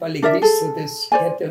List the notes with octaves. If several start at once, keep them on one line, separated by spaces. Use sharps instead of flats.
D4 A#4 D5 E5
G#4 A4
C5 D5 G#5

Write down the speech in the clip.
weil ich wusste, das hört ja